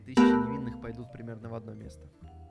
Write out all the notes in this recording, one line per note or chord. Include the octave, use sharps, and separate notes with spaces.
A3 B3 G4 A#4